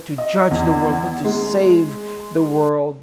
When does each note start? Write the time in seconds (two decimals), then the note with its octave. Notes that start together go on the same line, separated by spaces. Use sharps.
0.18 D#5
0.51 E2
1.25 G#3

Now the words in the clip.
to judge the world, but to save the world.